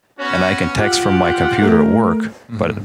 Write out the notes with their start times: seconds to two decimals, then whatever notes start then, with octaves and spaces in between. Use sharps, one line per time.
0.19 B3 C#4 F#4
0.77 F4 G4 F#5
1.62 A3 A#4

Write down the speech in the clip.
and I can text from my computer at work, but, mm-hmm.